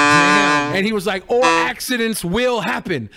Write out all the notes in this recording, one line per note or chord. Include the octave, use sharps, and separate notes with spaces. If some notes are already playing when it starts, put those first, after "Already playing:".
Already playing: D3
E3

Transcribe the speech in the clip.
Damn. And he was like, or accidents will happen.